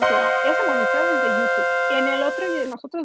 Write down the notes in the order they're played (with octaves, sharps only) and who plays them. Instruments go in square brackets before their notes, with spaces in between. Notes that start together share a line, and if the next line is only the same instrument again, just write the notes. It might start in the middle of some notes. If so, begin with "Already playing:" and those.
[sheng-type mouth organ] C5 [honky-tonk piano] D#5 F#5 C6 [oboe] F5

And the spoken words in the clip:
O sea, ese monitor es de YouTube y en el otro y en los otros